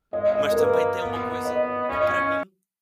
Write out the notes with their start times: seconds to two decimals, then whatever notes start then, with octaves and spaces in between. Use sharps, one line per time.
0.13 G#3 D#5
0.35 D#5
0.51 A#4
0.57 A#3 B4
1.01 B3
1.45 D#5
1.89 C#4 D#5